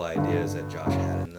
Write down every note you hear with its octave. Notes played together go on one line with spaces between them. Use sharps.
G#1 G2 D3
F#1 F#2 C#3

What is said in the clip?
ideas that Josh had, and